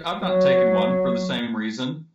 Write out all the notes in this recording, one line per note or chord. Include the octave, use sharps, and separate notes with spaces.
F#3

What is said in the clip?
I've not taken one for the same reason.